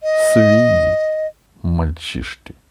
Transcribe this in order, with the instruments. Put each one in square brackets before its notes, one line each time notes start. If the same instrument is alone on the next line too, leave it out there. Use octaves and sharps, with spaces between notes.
[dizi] D#5